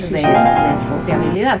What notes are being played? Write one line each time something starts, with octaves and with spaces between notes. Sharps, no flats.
C2 A#2 F3 D#5 G5
F5 G#5
F5 G#5
F5 G#5
C2 A#2 G3
A#2 F3 G#3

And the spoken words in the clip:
sí, de, sí. de sociabilidad,